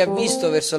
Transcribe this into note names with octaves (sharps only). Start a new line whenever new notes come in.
G3
A#3
C4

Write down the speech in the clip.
ha visto verso